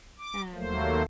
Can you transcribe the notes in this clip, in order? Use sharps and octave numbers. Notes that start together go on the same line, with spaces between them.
D6
D#2 F#3 A3 A#3 C5